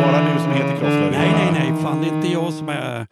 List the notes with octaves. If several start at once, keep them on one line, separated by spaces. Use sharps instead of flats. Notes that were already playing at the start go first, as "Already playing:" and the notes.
Already playing: D3 E3
C#3
D3
D3 E3
D#3